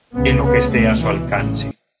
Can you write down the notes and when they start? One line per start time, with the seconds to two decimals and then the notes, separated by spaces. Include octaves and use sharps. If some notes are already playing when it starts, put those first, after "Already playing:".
0.13 C#2 C#3 B3
0.43 B3
0.72 C#2 B2 A3
1.02 E3
1.32 A1 A2 C#3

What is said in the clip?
en lo que esté a su alcance.